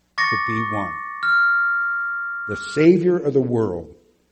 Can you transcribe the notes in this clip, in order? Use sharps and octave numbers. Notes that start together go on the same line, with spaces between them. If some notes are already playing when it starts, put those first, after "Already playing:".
C#6 D6 A6 A#6 C#7
C#6
F6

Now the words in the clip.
to be one. The Savior of the world,